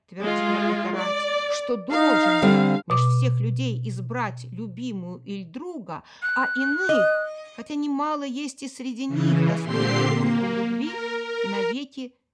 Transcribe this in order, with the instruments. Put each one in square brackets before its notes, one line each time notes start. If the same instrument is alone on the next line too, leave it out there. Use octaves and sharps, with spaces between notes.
[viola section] G#3 F4
D5
[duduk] D#4 [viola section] F5
[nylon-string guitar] D3 G3 C4
[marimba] B2 D6
[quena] F#6
[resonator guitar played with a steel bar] D#5
[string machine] C#3 E3
A#2 D3 C4 G4 C6 C7
A#3
A#4
A#4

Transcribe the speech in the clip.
твердила эта рать, что должен я меж всех людей избрать любимую или друга, а иных, хотя немало есть и среди них достойных дружбы и любви, навеки